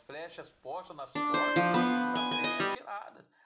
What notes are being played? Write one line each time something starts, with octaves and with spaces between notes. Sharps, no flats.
D4
C5
F3
B3
G#5
G#5
D#5
G3